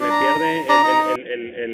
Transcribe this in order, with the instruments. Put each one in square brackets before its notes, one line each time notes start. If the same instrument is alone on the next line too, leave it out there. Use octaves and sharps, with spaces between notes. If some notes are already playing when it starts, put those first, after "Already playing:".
Already playing: [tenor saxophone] D4
[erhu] A#5
[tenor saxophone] D4 [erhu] A#5
[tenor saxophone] D#4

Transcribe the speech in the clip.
me pierde el, el,